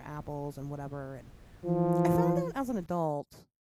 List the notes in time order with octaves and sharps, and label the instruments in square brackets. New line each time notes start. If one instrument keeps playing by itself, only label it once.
[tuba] E3 [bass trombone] F3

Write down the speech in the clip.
apples and whatever. And I found out as an adult